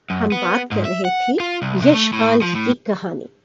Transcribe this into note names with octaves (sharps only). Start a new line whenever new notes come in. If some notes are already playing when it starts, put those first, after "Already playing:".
F#2
B3
G#2
E5
F#5
F4
C2
C3
A3
A2
F3
A2